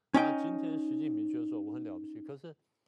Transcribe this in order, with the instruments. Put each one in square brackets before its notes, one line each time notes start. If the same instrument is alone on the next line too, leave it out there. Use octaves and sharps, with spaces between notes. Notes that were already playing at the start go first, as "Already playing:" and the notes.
[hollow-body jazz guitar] C#4 D#4 G5